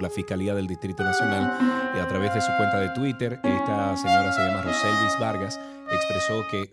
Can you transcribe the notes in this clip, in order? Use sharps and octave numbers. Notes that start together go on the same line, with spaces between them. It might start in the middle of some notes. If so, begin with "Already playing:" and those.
Already playing: G#4
G4 F#5
C#4
C4
C4
F5
C#4
F5
E5
C#4 D#5
D#5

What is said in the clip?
la Fiscalía del Distrito Nacional y a través de su cuenta de Twitter, esta señora se llama Roselvis Vargas, expresó que